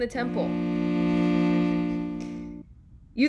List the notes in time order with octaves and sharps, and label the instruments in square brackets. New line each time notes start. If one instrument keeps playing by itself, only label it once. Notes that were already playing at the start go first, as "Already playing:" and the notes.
[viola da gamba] F3 A#3 D4